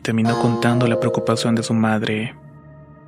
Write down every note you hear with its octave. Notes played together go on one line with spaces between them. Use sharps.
A#2 A#3 F4 G#4 F5
D#5
A#4
C5
A#4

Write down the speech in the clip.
terminó contando la preocupación de su madre.